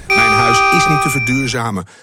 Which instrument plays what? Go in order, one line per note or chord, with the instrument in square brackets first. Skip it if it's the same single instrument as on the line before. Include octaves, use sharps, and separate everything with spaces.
[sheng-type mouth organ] G4 D#6 [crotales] D7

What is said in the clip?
Mijn huis is niet te verduurzamen.